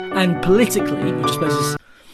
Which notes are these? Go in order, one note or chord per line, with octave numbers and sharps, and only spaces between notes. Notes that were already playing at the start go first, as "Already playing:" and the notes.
Already playing: F#3 F#5
D4
B2
F#3
D4
B2
D3 D6
D3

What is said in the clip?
And politically, which I suppose is